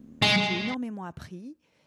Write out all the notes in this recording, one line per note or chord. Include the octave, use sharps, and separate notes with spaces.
G#3